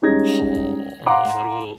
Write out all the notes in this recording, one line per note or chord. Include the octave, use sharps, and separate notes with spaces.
G3 G#3 C#4 D#4 G#6 A#6
F5 F#5 A#5 C6 D6